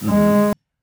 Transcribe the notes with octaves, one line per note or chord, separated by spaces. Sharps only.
G#3